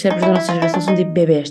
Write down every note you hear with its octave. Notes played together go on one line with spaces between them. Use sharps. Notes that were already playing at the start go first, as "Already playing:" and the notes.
D#4
E4
E4
F4
E4
D4
D#4